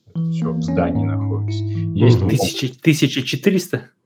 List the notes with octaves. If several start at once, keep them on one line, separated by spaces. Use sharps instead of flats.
E3
A#3
C#4
G#2
G#2
E4
E3
G4
E4
G4